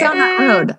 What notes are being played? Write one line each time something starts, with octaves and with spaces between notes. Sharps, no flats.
F#4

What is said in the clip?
down that road.